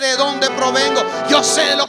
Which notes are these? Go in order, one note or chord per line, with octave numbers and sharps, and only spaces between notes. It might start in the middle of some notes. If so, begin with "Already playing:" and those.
B2 F#3 B3 G4
C3 G3 B3 A4
F#2 F#3 A3 A4
C3 E3 B3 G4
F#2 E3 B3